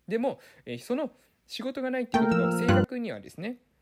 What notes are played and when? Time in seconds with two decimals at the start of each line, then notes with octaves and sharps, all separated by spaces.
2.14 A3 A#3 A#4 G5
2.32 F3 E6
2.68 G2 F4 F#6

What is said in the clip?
でも、えその仕事がないっていう言葉は正確にはですね、